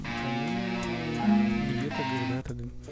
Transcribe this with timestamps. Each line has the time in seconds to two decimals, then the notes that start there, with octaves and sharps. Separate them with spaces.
0.05 A#2
1.19 G#3 G#5
1.91 C4 E5 A#5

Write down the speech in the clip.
они где-то когда-то